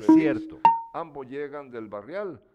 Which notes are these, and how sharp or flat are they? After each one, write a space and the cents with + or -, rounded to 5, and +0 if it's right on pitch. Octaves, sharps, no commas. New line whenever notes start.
D#4 +35
A#5 -30